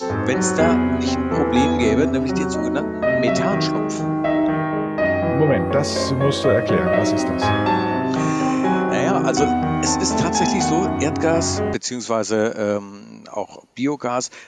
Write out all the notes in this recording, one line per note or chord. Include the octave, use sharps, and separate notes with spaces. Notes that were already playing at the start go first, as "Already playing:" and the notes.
Already playing: F#3 C4 A4 C5
G#2
F#3
E2 G#4
C3
C4
E3 A4
E2 G#5
C3
C3
F#3
D#4
A3
C3 D#5
F#3 E5
D#3
G#3
D#3
D#4 E5
D#3
G#3
F#2 D#5
E3
F#2
A3 C#5
F#2 C5
E3 C#5
G#2 D#5
F#3 C#5
D#5
D#4 E5
C4
G#2 G#5
F#3 A5
C3
D#3
C4
F#3 G#5
C3
D#3
E2 F#5
D#3
C4 A5
A3 A5
E2 G#5
D#3 F#5
F#2
C#3
F#2
G#3